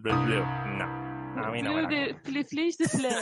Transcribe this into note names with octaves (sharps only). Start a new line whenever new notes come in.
C2 G2 D#6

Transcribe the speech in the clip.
blu, blu. No. A mí no me la de-.